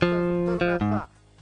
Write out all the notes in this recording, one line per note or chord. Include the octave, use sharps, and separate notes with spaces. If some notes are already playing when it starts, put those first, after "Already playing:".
F3
F3
G#2